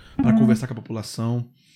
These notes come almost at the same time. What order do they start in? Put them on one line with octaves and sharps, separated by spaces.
C#4 A#3 A3